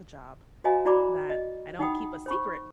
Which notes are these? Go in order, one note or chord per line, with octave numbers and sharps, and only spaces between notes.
F#4 C5 D#5 F5 G#5 A#5
E4 F#4 D5 A#5 B5 D6
D#5
D#4 E4 F#5 G5 B5 D#6
C5 B5 C#6